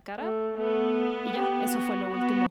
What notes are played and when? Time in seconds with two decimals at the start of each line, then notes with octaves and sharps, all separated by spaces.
0.20 A3
0.57 A3 B3
1.34 G4
1.71 F#4
2.10 B3